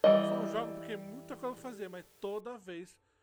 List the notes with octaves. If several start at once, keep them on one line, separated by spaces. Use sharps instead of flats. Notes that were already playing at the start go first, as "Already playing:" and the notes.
E3 G3 D#5